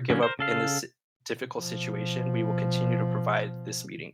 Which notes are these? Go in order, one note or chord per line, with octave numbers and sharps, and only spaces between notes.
D3 F#3 A#3 C#4
A#4 C5
C#3 A4 F5
B2 F3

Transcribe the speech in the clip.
give up in this difficult situation. We will continue to provide this meeting